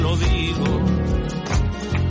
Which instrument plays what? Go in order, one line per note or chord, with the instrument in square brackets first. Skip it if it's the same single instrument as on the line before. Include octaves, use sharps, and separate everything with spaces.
[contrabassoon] D1 [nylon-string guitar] F#3
[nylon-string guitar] F#3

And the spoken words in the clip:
lo digo.